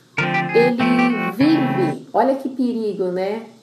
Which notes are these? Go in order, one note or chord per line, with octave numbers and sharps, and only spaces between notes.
D3 F3 A3 C4 A#4
G4
G#4
F3 A3 C4
G4
F#4
C#3 E3 A3 C4